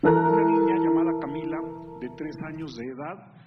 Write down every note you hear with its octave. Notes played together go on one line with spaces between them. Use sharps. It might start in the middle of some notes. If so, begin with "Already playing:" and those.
E3 E4 A4 A#4 A#5 F#6